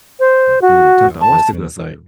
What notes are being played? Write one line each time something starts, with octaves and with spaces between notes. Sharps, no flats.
C5
F#4
A5